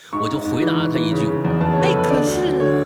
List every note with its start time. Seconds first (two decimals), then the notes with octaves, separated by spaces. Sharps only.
0.13 G#2 C#6
0.29 G#2
0.45 G#2
0.62 E3
0.78 G#2
0.95 E3
1.11 C#3
1.27 C#3
1.45 E2
1.61 E2 A5
1.73 C#5
1.78 C#3 B4
1.85 A4
1.94 E2 B4
2.10 D3 D5
2.27 D2
2.43 F#3
2.60 D3 C#5